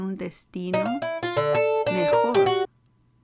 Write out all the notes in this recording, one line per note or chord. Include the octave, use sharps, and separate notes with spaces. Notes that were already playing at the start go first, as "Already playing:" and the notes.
D#4
F5
E4
F4
D3
A4
D4
A#4
G4
F#4